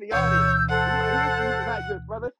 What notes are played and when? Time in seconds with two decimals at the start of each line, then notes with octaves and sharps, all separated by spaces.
0.12 D2 B2 E3 C#5 E6 G6
0.69 A4 C5 F#5